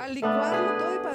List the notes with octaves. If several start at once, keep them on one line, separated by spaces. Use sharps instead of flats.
A3 B3 D4
G#4 B4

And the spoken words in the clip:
A licuarlo todo y para